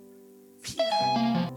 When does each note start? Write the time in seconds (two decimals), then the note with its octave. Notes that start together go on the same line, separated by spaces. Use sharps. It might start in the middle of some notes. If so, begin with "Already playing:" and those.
0.79 E5
0.92 G#5
1.16 A#3
1.35 F3